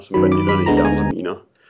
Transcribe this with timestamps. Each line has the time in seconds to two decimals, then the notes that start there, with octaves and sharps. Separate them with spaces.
0.14 F#2 D#3 F#3 B5
0.32 D6
0.49 B5
0.66 D2 D3 G#3 B3 A#5
0.77 A#5
0.85 G#5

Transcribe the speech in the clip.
som banditterne i de andre miner,